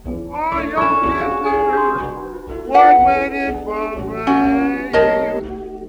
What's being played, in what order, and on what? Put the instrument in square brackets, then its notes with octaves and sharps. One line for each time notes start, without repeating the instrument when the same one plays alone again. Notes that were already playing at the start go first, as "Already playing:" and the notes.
[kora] C#5 D5
[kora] C#4 D4 [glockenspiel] C#6 G#6 E7
[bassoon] F4 [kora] F#4
[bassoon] G#4
[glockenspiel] C6 G6
[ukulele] B4 F#5
C#4 F#4
A#4 C#5 D#5 A5